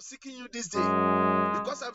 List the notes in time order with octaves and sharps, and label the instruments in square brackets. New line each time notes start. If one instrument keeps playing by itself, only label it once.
[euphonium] F#2 [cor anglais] G#3